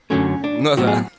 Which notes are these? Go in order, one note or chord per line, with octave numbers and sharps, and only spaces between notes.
F#2 D3 F#3 A3 C#4
D4
A2 F#3 B3 F#4
G#4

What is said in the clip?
No tak.